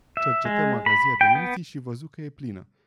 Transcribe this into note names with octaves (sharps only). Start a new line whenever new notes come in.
E5
G#3
B5
G5
B3